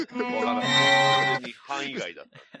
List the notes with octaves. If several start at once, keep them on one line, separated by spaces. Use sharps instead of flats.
B3
C#3 G5 A5 C6 A#6 B6